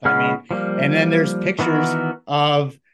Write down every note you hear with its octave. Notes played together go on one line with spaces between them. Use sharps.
C#3 G#3 B3 F#5 F6
F3 G3 A#3
D#3 E3 B3 F#4 A#4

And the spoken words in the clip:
I mean, and then there's pictures of